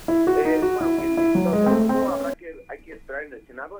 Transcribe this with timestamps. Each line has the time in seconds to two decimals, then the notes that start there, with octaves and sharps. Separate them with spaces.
0.08 E4
0.27 F#4
0.45 D#4
0.62 F#4
0.81 E4
0.98 E4
1.17 E4
1.35 F#3
1.53 G#3
1.66 C4
1.71 A3
1.89 C4
2.08 C#4